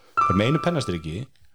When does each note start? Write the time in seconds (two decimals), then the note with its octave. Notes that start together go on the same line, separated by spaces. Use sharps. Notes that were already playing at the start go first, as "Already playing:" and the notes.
0.17 D6 E6